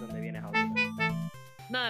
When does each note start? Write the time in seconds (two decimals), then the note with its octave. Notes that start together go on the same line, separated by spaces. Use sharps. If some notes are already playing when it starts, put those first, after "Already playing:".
Already playing: A3
0.09 E3
0.54 A3 A4
0.77 B4
0.98 E3 A4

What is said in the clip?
donde viene House of M. Nada,